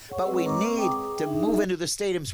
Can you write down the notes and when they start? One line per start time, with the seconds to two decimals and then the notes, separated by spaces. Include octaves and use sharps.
0.09 G#4 C#5 F#5 C#6
0.24 G#3 C4 B4 D#5 E6
0.45 C4 A#4 D#5 A#5 C#6 D6
0.76 G#4 G5 D6 D#6
1.22 D4 D#4 G#4 E5